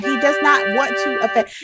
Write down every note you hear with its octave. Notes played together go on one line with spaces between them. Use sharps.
G4 D5